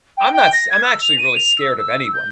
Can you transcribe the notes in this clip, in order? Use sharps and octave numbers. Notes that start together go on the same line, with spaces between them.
G5
G5
A#6
G#6
E6
F7
D#7
F7
E6
E6
G6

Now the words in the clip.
I'm not. I'm actually really scared of anyone.